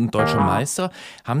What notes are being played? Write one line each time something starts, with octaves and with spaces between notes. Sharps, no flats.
D#2 A#3
C#3 E3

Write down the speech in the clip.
und deutsche Meister. Haben